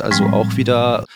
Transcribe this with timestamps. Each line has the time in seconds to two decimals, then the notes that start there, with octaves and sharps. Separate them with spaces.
0.11 A2 F3 G3 G#3 C4 F6